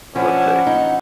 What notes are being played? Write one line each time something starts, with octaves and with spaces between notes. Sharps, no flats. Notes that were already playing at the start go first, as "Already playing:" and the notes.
F3 C#4 D4 E4 F#5
D#4